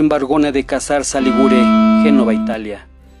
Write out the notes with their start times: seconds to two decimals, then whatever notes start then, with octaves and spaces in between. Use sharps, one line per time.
1.17 A3 E4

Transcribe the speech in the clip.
en Bargone de Casar Saligure, Génova, Italia,